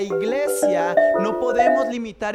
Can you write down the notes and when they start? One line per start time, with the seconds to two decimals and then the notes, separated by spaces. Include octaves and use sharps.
0.10 G4 B4
0.28 D4
0.45 G4 B4
0.62 D4 D5
0.80 G4 C5
0.97 D4 E5
1.14 F4 A4 C5
1.32 F4
1.49 C5
1.59 F5
1.67 D4 E5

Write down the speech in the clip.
iglesia, no podemos limitar